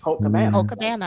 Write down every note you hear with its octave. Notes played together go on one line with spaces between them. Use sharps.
G#2
A2
G#2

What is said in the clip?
Colt Cabana. Colt Cabana.